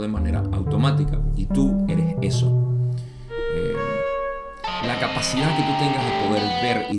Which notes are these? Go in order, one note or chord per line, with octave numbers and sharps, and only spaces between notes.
D#2
G2
D3
D1
G3
E3
C3
B2
A#4
C#5
A4 D#5
C4 D#5
D3 G4
A3 G4
B3